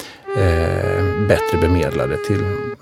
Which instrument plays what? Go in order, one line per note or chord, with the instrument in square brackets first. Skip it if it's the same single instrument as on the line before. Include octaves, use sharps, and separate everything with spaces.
[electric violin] G4
G#4
A4
G#4